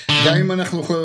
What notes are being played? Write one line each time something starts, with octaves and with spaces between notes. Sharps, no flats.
D3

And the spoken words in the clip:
גם אם אנחנו